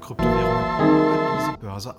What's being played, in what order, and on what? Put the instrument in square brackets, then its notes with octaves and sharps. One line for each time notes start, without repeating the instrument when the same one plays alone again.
[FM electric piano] G1 [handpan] E3 F#3 A#3 [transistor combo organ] E5 A5 C6
[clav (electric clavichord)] D#3 G#4 [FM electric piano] G3 C4 D#4